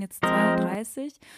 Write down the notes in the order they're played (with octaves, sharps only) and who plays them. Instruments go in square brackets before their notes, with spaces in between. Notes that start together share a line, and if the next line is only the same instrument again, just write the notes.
[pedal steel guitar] F3 G#3 C4 A#4 D#5